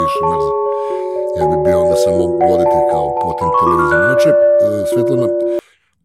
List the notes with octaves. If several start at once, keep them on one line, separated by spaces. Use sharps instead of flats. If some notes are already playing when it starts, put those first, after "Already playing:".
Already playing: C#5 C#6
G#4
A5
G#4
C#5
F#4
D5
F#4 G#5
D5
B4
F4
D5 F#5
D5 A5
B4 G#5
B4 A5
B4 B5
C#6
F4 D6
F6
D5 F#6
D5
D5
D5
F4
D5
F4